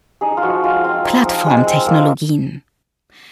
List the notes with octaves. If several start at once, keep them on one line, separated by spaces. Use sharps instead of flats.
D#4 G#4
F4
F3 F#4
G#3 F4
C4 F4
D#4
F3
G#3
C4
A#3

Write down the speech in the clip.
Plattformtechnologien